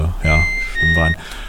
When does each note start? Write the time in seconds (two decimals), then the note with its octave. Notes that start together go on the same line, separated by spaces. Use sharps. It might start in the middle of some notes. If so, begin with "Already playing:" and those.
0.25 C7
0.77 A#6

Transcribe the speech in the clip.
äh, ja, schlimm waren.